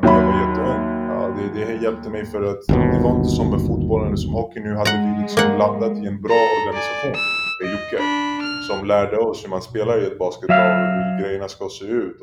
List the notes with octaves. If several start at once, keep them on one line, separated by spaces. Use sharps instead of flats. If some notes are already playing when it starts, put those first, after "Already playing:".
D#2 F#3 E5 B5
G1 D#2 B2
G#3 F#5 A#5
A#3 F#5
A4 A#5
D5 G#5
E6
D#5
D4 B5
F6
F#3 E5 F5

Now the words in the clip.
när jag var jätteung. Ja, det, det hjälpte mig för att det var inte som med fotbollen eller som hockey. Nu hade vi liksom landat i en bra organisation med Jocke. Som lärde oss hur man spelar i ett basketlag och hur grejerna ska se ut.